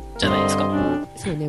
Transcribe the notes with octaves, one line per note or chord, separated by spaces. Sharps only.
G2 D3 C4 C5 D#5
F2 B2 C#4 D4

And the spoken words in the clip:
じゃないですか？そうね。